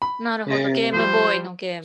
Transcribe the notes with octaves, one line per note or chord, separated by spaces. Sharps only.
B5
F3 G3 C5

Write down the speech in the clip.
なるほど、えー、ゲームボーイのゲーム。